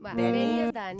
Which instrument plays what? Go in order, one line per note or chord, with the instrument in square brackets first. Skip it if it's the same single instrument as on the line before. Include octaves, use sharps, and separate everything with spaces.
[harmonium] A#2 A#3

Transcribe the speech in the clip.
Va, Benny, Benny es Dani.